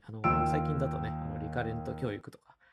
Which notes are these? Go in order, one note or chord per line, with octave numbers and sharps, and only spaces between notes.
D#2 F4 G5 E6 D7